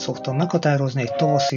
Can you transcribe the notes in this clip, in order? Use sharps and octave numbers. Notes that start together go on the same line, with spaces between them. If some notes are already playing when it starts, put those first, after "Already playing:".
Already playing: G#2 G3 C4
D#5 G5
C#5 F5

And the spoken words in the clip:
szoktam meghatározni, egy tavaszi,